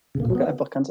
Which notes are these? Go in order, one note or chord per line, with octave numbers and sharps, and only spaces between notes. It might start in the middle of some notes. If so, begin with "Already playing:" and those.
C#3
A#3
A#2
F#3
B3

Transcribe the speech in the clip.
einfach ganz